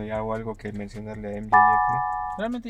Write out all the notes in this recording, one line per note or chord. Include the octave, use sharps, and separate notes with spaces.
F#5 G#5 B5 D6 A6